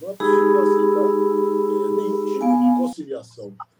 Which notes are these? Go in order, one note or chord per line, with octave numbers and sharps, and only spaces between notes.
G#3 D#4 G4 G#4 B5 E6
B3 F5 G#5